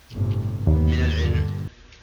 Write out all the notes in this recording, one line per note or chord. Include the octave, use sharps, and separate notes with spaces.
G1 A2 C3
D#2 A#3 B3
G2 A#2 D3